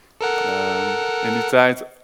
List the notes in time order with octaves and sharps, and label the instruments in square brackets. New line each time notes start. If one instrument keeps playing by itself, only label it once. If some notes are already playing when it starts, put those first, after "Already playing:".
[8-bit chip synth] A4 A#4 F#5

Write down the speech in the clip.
Um, in die tijd